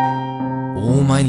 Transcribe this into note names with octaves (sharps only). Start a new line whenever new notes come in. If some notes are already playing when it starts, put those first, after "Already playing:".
Already playing: C3 G5 A#5
C3
F2